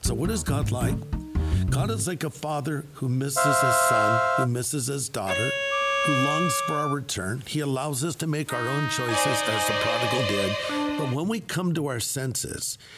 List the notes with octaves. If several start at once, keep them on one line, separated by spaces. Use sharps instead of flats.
G3
D#2
A1
G#2
A1
D3
D#4
D#2
F#2
C3
G#1
C5 E5 F5
C#5
D6
D#4
C5 D5 D#5 G#5
D4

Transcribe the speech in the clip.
So, what is God like? God is like a father who misses his son, who misses his daughter, who longs for our return. He allows us to make our own choices as the prodigal did. But when we come to our senses